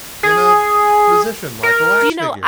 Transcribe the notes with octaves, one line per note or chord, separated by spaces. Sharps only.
G#4
A#4